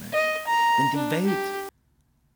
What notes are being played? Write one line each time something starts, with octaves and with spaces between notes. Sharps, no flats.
D#5
A#5
D4
G4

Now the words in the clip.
Welt. Denn die Welt